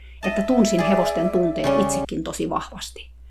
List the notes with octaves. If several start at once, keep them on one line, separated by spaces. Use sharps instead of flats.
D#5 E5 A5
G#4 D5
C#3 G3 C#4